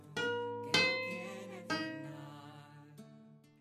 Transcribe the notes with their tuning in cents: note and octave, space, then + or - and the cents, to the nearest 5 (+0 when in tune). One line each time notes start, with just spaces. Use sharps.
A#4 +45
C5 -25
D#4 +35